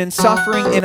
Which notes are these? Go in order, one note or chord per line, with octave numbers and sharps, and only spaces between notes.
F#3
F#5
B3
B1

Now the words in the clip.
and suffering in